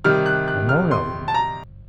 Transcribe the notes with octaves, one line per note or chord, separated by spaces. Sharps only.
C3 D#3 G3 F6
F#6
F#6
F6
C6
A5
A#5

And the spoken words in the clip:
မမောင်းရဘူး